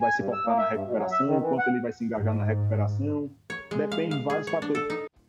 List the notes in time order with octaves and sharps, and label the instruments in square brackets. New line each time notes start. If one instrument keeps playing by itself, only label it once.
[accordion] G#5
G2
E6
A#3
E5
G2
B2
F#3
E5
D#3
E3
F#5
[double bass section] G#2
[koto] C#5
G#3
F5
F5
G#4
C#5
D4
A4
D#4